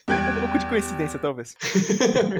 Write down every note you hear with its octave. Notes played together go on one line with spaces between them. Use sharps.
E2 G3 G5 F#6 G#6 D7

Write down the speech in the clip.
um pouco de coincidência, talvez.